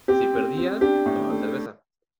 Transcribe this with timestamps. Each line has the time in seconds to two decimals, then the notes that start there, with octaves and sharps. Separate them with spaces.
0.08 C4 G4
0.33 C4
0.57 C4
0.81 D4 G4
1.06 A2
1.30 A3